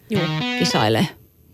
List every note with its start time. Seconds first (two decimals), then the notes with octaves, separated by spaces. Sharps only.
0.15 D#3
0.40 B3
0.70 B4